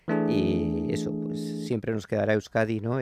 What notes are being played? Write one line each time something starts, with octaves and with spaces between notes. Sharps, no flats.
E3 A3 D4 G#4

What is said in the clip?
y eso, pues siempre nos quedará Euskadi, ¿no?